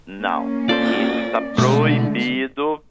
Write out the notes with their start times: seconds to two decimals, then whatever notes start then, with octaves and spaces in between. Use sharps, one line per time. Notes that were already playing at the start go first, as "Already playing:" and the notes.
0.20 A#3 C#4
0.69 F4 A4 C5 D5
1.58 B2 D3 G#3 A3